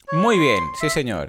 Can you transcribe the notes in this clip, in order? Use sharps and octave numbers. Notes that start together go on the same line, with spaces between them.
C#5
C6
E5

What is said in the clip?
Muy bien, sí señor.